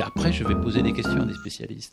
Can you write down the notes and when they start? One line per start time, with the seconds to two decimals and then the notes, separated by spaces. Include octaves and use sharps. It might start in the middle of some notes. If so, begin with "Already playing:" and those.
Already playing: C#6
0.16 D#2 D#3 G3
0.45 F1 F2 C3 G3 A#3 D#6
0.75 C#2 C#3 G3 A#3
1.04 C#2 C3 F3 G#3 F6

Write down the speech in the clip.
après je vais poser des questions à des spécialistes.